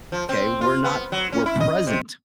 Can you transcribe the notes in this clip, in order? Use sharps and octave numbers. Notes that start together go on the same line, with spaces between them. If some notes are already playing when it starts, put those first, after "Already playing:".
F3
C4
F4
B3
F#3
C#4
E4
D#5
C3